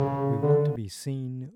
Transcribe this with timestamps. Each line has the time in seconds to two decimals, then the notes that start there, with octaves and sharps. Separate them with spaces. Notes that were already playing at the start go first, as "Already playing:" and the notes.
Already playing: C#3
0.42 D3